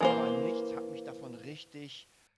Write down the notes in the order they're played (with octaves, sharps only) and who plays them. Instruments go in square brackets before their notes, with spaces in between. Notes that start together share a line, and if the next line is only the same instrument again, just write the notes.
[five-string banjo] E3 A#3 C5